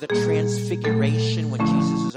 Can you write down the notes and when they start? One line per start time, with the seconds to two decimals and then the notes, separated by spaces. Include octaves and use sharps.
0.10 A#2 G3 A#3 G#4
0.84 A#2 F#3 A3 A4
1.59 D3 F3 A3 C#4 E4